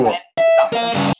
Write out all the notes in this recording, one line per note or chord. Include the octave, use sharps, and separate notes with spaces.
E5
A#4 F5
G2 C#3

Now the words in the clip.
tuo. Okay, esatto.